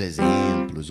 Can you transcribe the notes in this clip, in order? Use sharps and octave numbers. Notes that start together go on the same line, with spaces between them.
G3 C4 F4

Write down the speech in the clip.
exemplos,